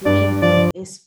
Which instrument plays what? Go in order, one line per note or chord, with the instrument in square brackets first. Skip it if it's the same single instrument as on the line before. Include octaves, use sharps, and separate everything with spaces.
[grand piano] G2 [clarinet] D5
[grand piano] F3 [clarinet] D5